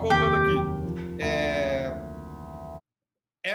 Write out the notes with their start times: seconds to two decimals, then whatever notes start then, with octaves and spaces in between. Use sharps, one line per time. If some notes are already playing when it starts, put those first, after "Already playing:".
Already playing: F1 C#3
0.10 D#2 G4
0.47 F#3
0.85 F3
1.22 D2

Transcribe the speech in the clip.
voltando aqui, é, é